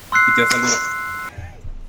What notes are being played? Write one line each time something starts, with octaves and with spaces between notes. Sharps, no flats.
C6 E6 F#6 C7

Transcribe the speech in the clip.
Y te da saludo.